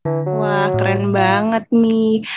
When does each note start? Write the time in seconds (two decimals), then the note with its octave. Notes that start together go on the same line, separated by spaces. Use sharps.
0.05 D3 E3
0.26 F#3
0.74 A2
1.17 F4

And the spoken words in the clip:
Wah, keren banget nih.